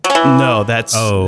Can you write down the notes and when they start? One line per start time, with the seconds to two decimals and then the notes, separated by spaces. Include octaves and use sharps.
0.04 F#3
0.10 C#4
0.15 E3